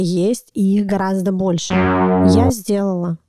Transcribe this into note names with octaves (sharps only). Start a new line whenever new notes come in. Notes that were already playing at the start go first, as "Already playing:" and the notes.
F#2